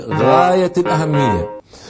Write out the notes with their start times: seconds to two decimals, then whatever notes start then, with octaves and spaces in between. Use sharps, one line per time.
0.11 D#3
0.19 C3
0.85 G#2
1.13 G#2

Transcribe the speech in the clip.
غاية الأهمية.